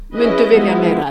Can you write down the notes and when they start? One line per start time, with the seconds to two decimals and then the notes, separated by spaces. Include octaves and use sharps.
0.14 C#4 E4 G#4 B4 D#5
0.53 F3 G#3 B3 E4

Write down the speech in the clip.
myndu vilja meira